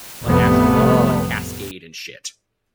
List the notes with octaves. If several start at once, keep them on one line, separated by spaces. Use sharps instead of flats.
A1 F2 C3 G3 A3 B3